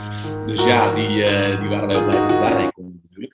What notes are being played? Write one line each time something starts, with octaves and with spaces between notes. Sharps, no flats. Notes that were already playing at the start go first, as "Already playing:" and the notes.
Already playing: G#2
D#3
G#2 F#4 A#4
D#3
G#2
D#3
G#2 F4 G#4
D#4 F#4
D#3 D#4 F#4
C#4 F4